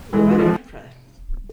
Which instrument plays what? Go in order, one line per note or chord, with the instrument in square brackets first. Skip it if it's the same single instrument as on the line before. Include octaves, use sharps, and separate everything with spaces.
[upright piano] E3 [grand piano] G#3
[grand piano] F4
[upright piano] F3